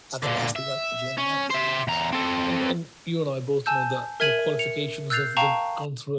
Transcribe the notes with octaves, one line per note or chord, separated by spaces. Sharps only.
A#2 D3
E5
C#4
C5 E5
E2 A#5
C4 A4
G#5 A5 E6 G6
A#4 E5 G#6 D#7 F#7
C#7 F7
E6 F#6 G6 A6 C7 F7
F5 G5 A5 A#5 C#6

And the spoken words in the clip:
Otherwise, we won't give you any money. Yes, and and you and I both know that you know qualifications they've they've gone through